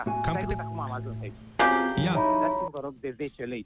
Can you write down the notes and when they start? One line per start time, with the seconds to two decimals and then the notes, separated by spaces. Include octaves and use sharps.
0.06 A2 F#4 G#5
1.59 C#3 F#3 C4 F4 G4 G#4
1.97 F#2 E3
2.15 D#4 E4 C#5 A#5 B5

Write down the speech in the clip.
Cam Stai, câte- uite, acum am ajuns aici. Gata. ia, Dați-mi, vă rog, de 10 lei.